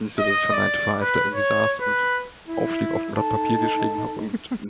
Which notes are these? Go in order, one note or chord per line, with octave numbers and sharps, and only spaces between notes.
D#5
D5
B4
C#5
B4
E4
D#4 A4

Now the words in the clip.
nicht so, dass ich von 9 to 5 da irgendwie saß und Aufstieg auf dem Blatt Papier geschrieben habe und